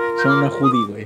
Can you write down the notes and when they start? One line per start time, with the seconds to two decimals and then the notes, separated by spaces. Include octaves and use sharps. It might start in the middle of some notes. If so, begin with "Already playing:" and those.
Already playing: F4 A#4
0.19 G6
0.27 D6 F6
0.64 D#6
0.73 D6